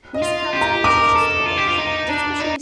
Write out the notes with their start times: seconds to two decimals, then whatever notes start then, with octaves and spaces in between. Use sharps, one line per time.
0.14 D#5
0.22 F4
0.53 G4
0.61 A#5
0.84 A#4 D6
1.15 A4
1.46 F4
1.57 G4
1.67 F4
1.78 D#4
2.09 D4
2.40 D#4